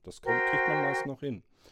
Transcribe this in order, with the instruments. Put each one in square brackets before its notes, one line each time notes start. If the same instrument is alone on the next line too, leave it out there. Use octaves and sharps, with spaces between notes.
[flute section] F#4 A#4 C5 G5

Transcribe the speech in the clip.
Das kriegt man meist noch hin.